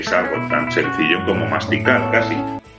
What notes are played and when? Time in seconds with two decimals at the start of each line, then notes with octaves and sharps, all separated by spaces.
0.07 A3
0.16 B3
0.24 C#4
0.34 B2 E4
0.50 B3 E4
0.67 B2 E4
0.84 C#4 F#4
1.01 E3
1.18 F#2
1.35 A2
1.51 A2
1.68 A2
1.85 B3 A4
2.02 C#5
2.19 E4
2.35 C#4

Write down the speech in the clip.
es algo tan sencillo como masticar casi.